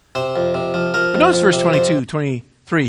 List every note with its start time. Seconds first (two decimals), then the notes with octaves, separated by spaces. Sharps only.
0.15 C3 C5
0.36 F2
0.54 C3
0.74 F3
0.94 F3 A#4
1.15 F2
1.33 F2
1.53 C3
1.73 F2 C5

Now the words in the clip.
But notice verse 22, 23.